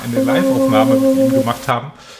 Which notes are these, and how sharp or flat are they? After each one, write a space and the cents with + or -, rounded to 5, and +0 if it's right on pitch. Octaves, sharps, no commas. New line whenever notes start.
C4 +35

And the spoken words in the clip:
eine Live-Aufnahme mit ihm gemacht haben,